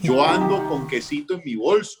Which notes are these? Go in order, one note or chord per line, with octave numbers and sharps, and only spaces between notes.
F4
C2 C3 D#3 D#4
G4
D#3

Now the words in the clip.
Yo ando con quesito en mi bolso.